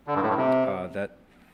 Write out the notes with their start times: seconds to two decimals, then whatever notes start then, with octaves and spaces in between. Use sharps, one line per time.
0.07 D3
0.15 G2
0.22 A2
0.29 G2
0.37 C3